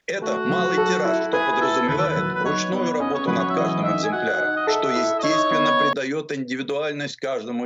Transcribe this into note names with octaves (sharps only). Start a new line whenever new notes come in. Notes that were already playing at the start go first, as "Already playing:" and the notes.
A3 F#4
F#3
A4
E4
G#4 B4
G#4
E4 A4
D#2 B4
A4
B4
F#3
B4
D#4 C#5
B3
C#4 D#5
C#5
F#3 B4
C#5
E5
E3 D#5
D#4 E5
G#5
F#4 F#5
D#4
D#5
A4 E5
E4
D#5
D#4 C#5
B3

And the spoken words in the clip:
Это малый тираж, что подразумевает ручную работу над каждым экземпляром, что, естественно, придает индивидуальность каждому